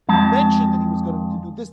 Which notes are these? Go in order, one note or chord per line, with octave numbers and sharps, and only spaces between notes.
F2 G#3 A5